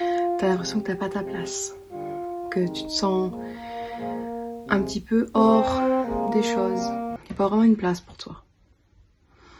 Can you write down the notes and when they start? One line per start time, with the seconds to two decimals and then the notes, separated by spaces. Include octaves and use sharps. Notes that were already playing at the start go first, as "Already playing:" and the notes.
Already playing: F4
0.53 C3 F3 G#3 G4
1.22 C3 F3 G#3
1.90 D3 G3 F4
2.60 C3 D#3 G#3 D#4
3.28 A#2 F3 G#3 A#3
3.97 A#2 F3 G#3
4.66 C3 F3 G#3
5.35 C3 D#3 G#3 C4
6.04 C3 F3 G#3 A#3
6.73 C3 G3